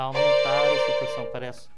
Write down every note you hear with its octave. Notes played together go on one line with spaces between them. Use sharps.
A#4 C5 D5